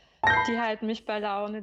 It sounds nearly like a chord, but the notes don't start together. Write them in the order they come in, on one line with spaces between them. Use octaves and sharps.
A5 A#6 G6 C7 B5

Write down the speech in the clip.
Die halten mich bei Laune.